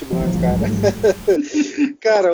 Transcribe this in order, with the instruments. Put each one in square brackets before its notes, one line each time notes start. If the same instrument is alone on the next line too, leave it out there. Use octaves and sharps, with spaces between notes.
[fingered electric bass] F3
A#1 E3 F#3
F3 G3
G#2 F#3 G#3
G3 A3